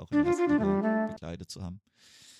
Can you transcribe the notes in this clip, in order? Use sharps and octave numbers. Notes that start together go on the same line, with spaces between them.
D4
F4
F4
D4
A3
G3
A3